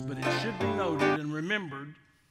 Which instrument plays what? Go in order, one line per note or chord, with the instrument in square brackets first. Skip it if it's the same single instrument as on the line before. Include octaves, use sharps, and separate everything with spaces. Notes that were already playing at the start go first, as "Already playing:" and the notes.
Already playing: [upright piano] C3 C4
[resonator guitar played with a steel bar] F3 A3 D4 F4
[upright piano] G2 G3 [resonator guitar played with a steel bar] E3
[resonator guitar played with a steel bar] G#3 B3 D4 G4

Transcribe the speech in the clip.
But it should be noted and remembered,